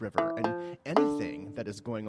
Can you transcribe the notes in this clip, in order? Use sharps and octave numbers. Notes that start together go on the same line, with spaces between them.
E3
F3
D3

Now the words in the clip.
River, and anything that is going